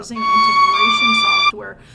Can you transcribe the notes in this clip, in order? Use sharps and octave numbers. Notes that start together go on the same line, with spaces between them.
C#6
D6